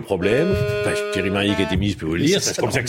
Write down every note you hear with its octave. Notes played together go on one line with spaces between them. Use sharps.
G#3
A3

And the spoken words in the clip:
problème. Enfin, Thierry Marie qui a été ministre peut vous le dire, c'est comme ça que